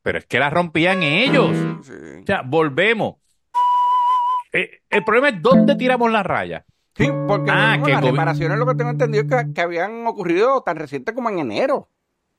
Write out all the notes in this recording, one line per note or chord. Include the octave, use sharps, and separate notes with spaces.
C#5
E3 G3 G#3 A#3
B5
A5
F3 A3
D3 C#5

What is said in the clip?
Pero es que las rompían ellos. Sí, sí. O sea, volvemos. Eh, el problema es dónde tiramos la raya. Sí, porque Ah, bueno, que el las reparaciones lo que tengo entendido es que, que habían ocurrido tan reciente como en enero.